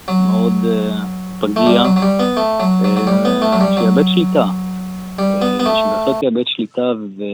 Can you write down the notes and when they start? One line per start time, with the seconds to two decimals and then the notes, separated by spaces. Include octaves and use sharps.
0.08 F#3
1.56 A3
1.66 G3
1.85 F#3
1.96 F#3
2.02 G3
2.19 B3
2.37 A3
2.60 F#3
2.84 F#3
2.97 F#3
3.07 G3
3.25 B3
3.42 A3
3.52 F#3
3.60 G3
3.77 F#3
5.19 G3
5.41 B3
5.60 B3
5.66 A3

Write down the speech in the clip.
מאוד פגיע, שיאבד שליטה. שבהחלט יאבד שליטה